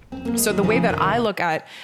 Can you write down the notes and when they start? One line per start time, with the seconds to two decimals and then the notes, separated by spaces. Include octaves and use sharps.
0.12 C4
0.25 A#3
0.38 G#3
0.50 D#3 F#3
0.63 C#3 F3
0.90 C3 D#3
1.03 C3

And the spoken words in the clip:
So, the way that I look at